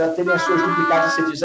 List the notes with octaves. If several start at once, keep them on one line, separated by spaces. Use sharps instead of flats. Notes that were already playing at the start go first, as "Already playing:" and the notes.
F4
E4
D4
E4
C#4
D4
C#4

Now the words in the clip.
a terem as suas duplicatas cedidas?